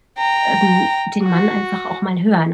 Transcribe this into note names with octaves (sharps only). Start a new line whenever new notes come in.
G5 A#5
F#4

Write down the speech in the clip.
ähm, den Mann einfach auch mal hören.